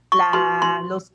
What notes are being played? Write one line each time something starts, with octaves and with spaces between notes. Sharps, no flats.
C#6
F#4 B4 C6
C6